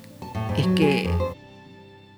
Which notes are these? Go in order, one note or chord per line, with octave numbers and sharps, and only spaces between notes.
A5
A2
G#2
F#3
G#4
F2
C5